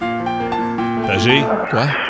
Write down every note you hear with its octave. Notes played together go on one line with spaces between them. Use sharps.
A#2 F5
F3
G5
A#3
A5
A#2
A#2 G5
A3
G5
A#2
A5
A3